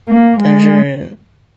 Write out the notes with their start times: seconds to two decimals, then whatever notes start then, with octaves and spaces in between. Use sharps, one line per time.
0.08 A#3
0.39 G#3